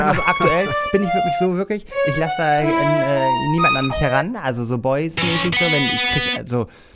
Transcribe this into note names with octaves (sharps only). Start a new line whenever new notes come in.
C#6
D5
F5
C#5
F#5
E4
A#5
D#6
D#5
E3 C#4
B3 F#5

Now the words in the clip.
bin also aktuell, bin ich wirklich so, wirklich, ich lasse da äh, niemanden an mich heran, also so Boys-mäßig so, wenn ich krieg, also